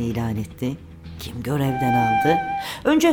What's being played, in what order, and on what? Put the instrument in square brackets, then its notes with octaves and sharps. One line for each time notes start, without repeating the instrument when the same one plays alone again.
[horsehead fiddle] G5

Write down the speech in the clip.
ilan etti? Kim görevden aldı? Önce